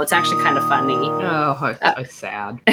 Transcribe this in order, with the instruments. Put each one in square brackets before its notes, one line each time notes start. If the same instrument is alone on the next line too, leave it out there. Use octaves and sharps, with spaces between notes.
[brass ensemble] A#2 D#3 [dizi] D#6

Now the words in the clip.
It's actually kind of funny. oh, Uh, so sad.